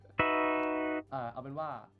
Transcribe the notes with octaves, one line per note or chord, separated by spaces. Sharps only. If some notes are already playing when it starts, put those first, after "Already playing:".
D#4 F#4 B4 E5